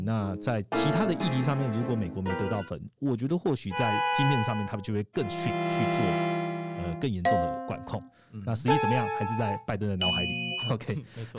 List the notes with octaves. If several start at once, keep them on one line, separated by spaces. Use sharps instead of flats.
G#2
D1 A#2 A3 A#3 C#4 E4 G#5
E3 F3 A3 C4 G#4
G#1
E2 G4 A#4 B4 F6
B4 G#5
E3 G3 F4
C4 F5
A4 G#5
B2 F3 A#3 D#7 F#7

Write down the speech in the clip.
那在其他的议题上面，如果美国没得到分，我觉得或许在晶片上面，他们就会更 strict 去做。呃，更严重的管控，那实际怎么样，还是在拜登的脑海里。OK，没错。